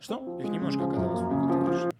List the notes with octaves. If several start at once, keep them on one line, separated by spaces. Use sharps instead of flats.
C4
F3
G#3
C#3
F3
F#2
A#3
C#3
F3
F3